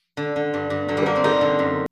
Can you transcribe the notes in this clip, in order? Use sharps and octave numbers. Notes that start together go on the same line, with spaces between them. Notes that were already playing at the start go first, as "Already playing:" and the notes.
D3
D3
G2
G2
D3 F#3
G3
D3 A#3
C4
D3 D#4
D3
F#2